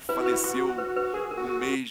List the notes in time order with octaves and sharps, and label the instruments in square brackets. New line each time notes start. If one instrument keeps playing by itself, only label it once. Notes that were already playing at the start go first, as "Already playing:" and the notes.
[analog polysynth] E4 [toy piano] B4
[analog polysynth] F#4
[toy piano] B4
[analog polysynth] E4
[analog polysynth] F#4 [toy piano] C#6
[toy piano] C#6
B4
B4
[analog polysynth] G#4 [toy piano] A#4
[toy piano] A#4
[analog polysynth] F#4
[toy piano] A#4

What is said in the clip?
faleceu no mês